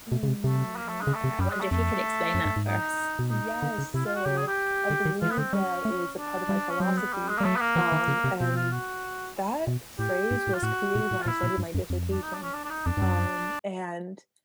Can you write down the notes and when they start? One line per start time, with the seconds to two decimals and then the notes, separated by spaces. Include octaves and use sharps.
0.12 B2
0.23 C#3
0.28 C3
0.44 C3 A3
0.76 A#3
0.88 A3
1.01 G#3
1.07 C#3
1.14 A3
1.24 C3
1.39 F#2 G3
1.50 G#3
1.61 A3
1.71 F2 A3
2.34 F#2
2.45 G2
2.56 G#2
2.67 D#4
3.19 B2
3.30 A#2 D#4
3.62 D3
3.78 C#3
3.94 C3 E4
4.05 F4
4.15 F#4
4.26 C#3 G4
4.37 G#4
4.47 G4
4.90 D3
5.05 D#3
5.21 E3 F4
5.31 B3
5.38 D3 C4
5.53 G3 C#4
5.85 A3
6.17 D4
6.49 G3
6.70 C#4
6.80 F#3 C4
6.96 B3
7.13 G3
7.29 G#3
7.38 A#3
7.41 G3
7.44 F#3 A3
7.56 B3
7.60 A#3
7.76 E3
7.92 D#3
8.08 C#3
8.24 C3
8.41 B2 C4
8.56 F4
8.72 F#4
9.67 B2
9.99 A2 G4
10.31 G#2
10.47 A2
10.54 F4
10.63 A2 F#4
10.95 A#2
11.11 A2
11.21 F4
11.26 A#2 E4
11.43 A#2
11.58 G2
11.75 F#2
11.90 F2
12.11 D4
12.23 D#4
12.33 D4
12.43 C#4
12.53 D4
12.65 D4
12.70 D#4
12.85 F2 D4
12.97 G2
13.02 F#2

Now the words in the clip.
Mm. And uh, I wonder if you could explain that for us. Yes. So I believe that is a part of my philosophy. Um, and that phrase was created when I started my dissertation. Um, and